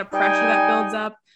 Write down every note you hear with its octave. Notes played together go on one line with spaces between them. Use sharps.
G3 D#4 G5 G#5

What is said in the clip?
of pressure that builds up